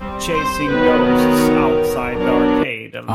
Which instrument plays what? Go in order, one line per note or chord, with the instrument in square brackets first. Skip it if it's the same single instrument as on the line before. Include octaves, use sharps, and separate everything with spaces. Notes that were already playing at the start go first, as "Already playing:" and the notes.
Already playing: [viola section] G3 C4
C5
D#3 F#3 B3 B4
A#4
F#3 B3 D4 A#4